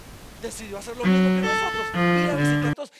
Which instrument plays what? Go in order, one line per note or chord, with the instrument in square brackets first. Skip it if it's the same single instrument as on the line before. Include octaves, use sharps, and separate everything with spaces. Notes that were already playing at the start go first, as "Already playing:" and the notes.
[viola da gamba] F#3
A4
F3
D3